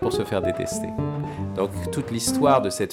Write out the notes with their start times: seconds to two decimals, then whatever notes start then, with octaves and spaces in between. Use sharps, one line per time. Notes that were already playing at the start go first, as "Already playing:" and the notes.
0.02 F#4
0.14 G#4
0.43 E5
0.72 A3
0.98 D3
1.24 A5
1.37 G2
1.75 F2
1.87 A#4
2.06 A#2
2.27 C4
2.46 D#5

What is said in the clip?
pour se faire détester. Donc toute l'histoire de cette